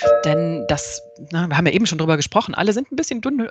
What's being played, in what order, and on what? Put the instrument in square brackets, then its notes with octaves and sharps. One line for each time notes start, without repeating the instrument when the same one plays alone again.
[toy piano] A#4 D5 F5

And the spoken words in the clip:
Denn das, na, wir haben ja eben schon drüber gesprochen, alle sind ein bisschen dünn,